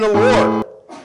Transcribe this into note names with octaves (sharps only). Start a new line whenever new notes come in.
A2 G#4
A2